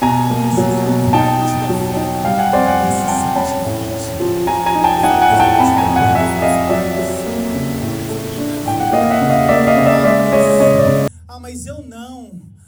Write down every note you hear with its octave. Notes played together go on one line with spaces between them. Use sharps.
B2 G#5 A#5
A#3
F#3
B2
D#4 G5 A5
D#4
F#3
D#4
G3 F5 G5
F#5 G#5
F2 C5 D5
F#5 G#5
G3
C3 G5 A5
C#4 A5 B5
A2
C#4
F3
F3 G#5 A#5
G#5 A#5
D#4
G5 A5
D#4 F#5 G#5
F#5 G#5
A2
G5 A5
F2 A5 B5
G#5 A#5
F2
F#5 G#5
F2 E5 F#5
F2 D#5 F5
F#3 D5 E5
F#3
A#3
C#3
A2
A3
D4
A2 G5
F#5
A#3 D#5 F5
E5 F#5
C#3
D#5 F5
A#3 D5 E5
D#5 F5
C#3
D5 E5
G#3 D5 E5
G#3 C#5 D#5
C#3 C#5 D#5
D5 E5
C#3